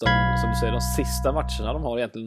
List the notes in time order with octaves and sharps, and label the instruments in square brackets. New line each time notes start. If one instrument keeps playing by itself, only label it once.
[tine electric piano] B1 F5 B5 G#6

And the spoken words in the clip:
de, som du säger, de sista matcherna de har egentligen